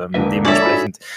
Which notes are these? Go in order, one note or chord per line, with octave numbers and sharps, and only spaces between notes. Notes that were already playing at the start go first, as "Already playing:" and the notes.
E1 D3 A#3 A#4 B4 E5
D4 F4 G4 A4 C#5 D5 E5 G#5
D#4 F#4 B5